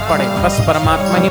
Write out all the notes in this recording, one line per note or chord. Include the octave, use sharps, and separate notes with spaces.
G3
G3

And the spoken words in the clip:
पड़े, बस परमात्मा ही